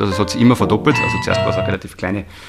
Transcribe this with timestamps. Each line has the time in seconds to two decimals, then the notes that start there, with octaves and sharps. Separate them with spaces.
0.12 D4 C5
0.59 D#3 F#3 A#3
0.91 A#2 A5 B5
1.29 G2 B2 A#4 E5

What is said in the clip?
Also es hat sich immer verdoppelt. Also zuerst war es eine relativ kleine,